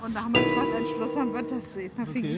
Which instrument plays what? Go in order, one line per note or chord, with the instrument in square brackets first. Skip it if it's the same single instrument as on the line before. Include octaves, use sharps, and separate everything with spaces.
[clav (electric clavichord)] B1 [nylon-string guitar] D#3 E4 [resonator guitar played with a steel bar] B4 [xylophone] F7